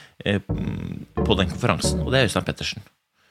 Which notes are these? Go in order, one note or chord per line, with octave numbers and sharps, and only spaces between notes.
A1 G2 D#3 F#3
D2 D3 F#3 F4
D2 D3 F#3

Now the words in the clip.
eh, på den konferansen, og det er Øystein Pettersen.